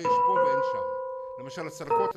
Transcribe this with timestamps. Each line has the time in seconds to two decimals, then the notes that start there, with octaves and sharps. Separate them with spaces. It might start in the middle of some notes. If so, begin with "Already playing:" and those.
0.05 B4 B5
0.36 C5 C6
1.90 A#4 A#5